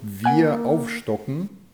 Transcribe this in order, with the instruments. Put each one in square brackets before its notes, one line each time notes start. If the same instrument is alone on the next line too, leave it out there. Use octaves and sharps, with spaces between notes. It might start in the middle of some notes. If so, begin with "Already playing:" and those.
[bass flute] A#3 [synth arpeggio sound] F#5 G#5 F#6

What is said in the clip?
wir aufstocken